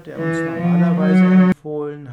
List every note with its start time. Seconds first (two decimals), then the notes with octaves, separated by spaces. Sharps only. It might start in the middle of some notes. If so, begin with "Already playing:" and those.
0.16 E3
0.59 F3
1.00 F#3